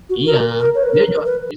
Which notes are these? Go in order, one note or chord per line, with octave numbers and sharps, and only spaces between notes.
F#4
A#4
A#4
C#5
B4
A#4
B4